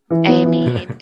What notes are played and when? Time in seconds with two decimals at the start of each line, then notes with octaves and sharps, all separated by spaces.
0.10 E3
0.28 B3
0.45 E3